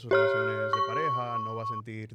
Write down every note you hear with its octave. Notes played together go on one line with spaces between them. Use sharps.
G4 C#5 F6
C#6